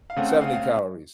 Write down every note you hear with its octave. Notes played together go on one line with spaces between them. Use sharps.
F5
C#3 A3 C4 F#5
F#5
F5
F5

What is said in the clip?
70 calories.